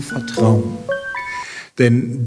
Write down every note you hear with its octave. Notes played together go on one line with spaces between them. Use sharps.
A#3 F#6
A3 A#3 F4 B4
C#5 G6
B5 A6 C#7